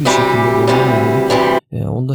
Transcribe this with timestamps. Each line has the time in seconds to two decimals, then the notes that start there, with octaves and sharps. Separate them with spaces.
0.05 D2 C3 E3 G3 G4
0.67 D2 C3 E3 G3
1.30 D2 C3 E3 G3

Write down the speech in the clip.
bir şekilde devam ederek onda